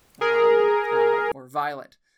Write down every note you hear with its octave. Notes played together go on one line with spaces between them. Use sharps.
G#4 A#4